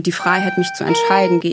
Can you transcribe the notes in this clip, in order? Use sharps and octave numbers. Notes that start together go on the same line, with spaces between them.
G5
A#4